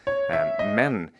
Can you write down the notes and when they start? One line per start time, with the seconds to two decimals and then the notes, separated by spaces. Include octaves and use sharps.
0.07 C#5
0.33 E5
0.59 D#5